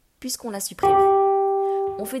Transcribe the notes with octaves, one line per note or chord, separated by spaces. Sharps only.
G4